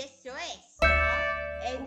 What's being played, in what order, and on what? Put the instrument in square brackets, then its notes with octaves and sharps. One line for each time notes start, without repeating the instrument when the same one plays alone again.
[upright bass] D2 [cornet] D5 [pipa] E5 [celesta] G6 C#7 E7